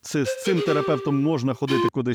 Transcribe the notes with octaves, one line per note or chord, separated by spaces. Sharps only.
C5
A#4
G#4
G4
F4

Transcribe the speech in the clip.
це, з цим терапевтом можна ходити куди